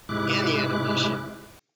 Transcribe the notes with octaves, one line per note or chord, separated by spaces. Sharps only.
G#2 C3 G#3 E4 D6 F#6